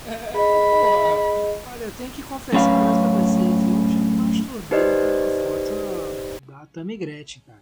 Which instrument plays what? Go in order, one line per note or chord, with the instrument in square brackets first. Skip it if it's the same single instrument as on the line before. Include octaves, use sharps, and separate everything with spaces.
[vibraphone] G#4 D#5 [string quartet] B5
[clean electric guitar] F#2 A2 C#4 B4 F5
[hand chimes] D#4 G4 B4 C5 D5 D#5